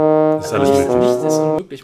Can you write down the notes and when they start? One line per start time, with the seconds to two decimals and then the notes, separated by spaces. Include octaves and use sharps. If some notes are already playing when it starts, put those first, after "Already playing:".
Already playing: D#3
0.56 C#3
0.88 B2
1.22 D#3